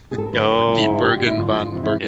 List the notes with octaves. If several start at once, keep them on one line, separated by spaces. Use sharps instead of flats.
G#4
A4
A#4
F#2 D3 B4
F#2 D3 F4
E4
E4
F#2 D3 G4
F#4
E4
F#2 D3 F4
F4
F4
F2 C3 E3 F4
E4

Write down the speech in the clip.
oh, Bergen von Bergen.